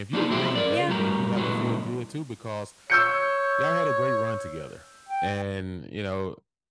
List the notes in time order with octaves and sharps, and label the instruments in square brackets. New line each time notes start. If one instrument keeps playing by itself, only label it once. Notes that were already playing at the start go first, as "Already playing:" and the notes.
[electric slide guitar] A#3 D4 D#4 F4 G#4
F3 F#3 G#3 C4 E4 G4
A#4 D5
F#2 A2 F#3 G3 A#4
A#2 C#3 E3 F#3 G#3
[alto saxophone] C#5 [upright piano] E6 G6 C#7
[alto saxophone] G5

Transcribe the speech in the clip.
If you're a Green Bay, yeah. then you have to feel good too because y'all had a great run together. And you know,